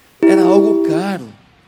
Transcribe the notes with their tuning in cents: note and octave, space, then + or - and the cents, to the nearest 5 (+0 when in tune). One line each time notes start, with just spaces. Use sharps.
E4 +0 G4 +5